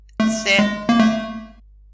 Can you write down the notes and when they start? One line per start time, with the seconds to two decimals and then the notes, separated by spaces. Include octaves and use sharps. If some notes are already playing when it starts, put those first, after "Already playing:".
0.20 A3
0.59 G#3
0.89 A#3
1.00 A3